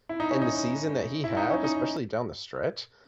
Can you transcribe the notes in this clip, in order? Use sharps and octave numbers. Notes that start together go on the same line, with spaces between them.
E4
D#4
C#4
D#4
E4
D#4
C#4
D#4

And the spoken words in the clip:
in the season that he had, especially down the stretch.